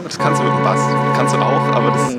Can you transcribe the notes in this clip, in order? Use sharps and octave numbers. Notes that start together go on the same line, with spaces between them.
C#3 A3 F#4 B4 C#5